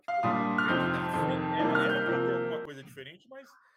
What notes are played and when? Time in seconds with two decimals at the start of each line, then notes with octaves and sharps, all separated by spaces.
0.08 F5
0.23 A#2 G3 D4 D#6
0.58 F6
0.68 F2 C3 F3 C4 D#4 G6
1.13 F2 C3 D#3
1.59 C3 G3 A#3 D#4
1.75 F6
1.90 G6
2.06 C3 F3 A#3